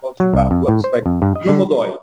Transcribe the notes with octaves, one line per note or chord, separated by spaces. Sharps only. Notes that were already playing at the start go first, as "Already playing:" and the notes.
F#3
C2
F2
A2
C5
F2
G2
D#5
D3